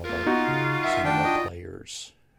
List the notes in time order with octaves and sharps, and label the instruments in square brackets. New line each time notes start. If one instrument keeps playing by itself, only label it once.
[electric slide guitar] A#3 A4 A#4 [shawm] F4
[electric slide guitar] B3 [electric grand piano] D#4 F#4
[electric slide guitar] C#3
[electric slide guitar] A#4 D#5 F#5 [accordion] E5
[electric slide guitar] D#3 A3 [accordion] D4 G5
[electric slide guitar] F4 [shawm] D#5